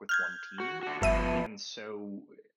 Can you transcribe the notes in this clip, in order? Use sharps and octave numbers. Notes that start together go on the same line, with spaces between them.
F6 G6 G#6
F#4
D4 F#4
G1 F3 B3 E5 A5 D#7